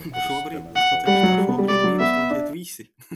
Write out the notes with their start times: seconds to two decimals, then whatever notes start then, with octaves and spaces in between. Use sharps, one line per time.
0.15 F#5
0.76 F#5
1.07 G3 F#5
1.23 F#3
1.38 G3
1.49 B3
1.58 G3
1.68 G3 D5
1.84 F#3
2.00 B3 E5
2.30 D4